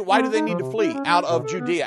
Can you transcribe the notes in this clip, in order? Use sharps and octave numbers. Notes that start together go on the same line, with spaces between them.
C4
D#4
F3
C3
E4
C#4
D4
B2
A4
B3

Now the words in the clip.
why do they need to flee out of Judea,